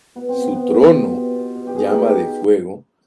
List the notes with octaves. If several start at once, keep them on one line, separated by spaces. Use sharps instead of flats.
B2 B3
C4
B2
B3
B2 B3
B2
F4
B2 G4
B2
B2
B2
G4
B2 G#4
G4
B2 D#4
G4
B2